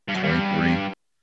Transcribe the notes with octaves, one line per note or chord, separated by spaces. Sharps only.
G2
F#2
G2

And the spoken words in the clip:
23.